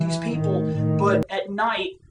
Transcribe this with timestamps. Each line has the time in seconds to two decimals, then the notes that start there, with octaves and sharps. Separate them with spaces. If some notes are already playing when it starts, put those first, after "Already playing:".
Already playing: E3
0.32 A2 D#3
0.73 A2 D#3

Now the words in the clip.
these people. But at night,